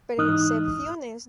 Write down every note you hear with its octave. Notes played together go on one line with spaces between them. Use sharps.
G#2 E3 D#4 D#6 F6 F#6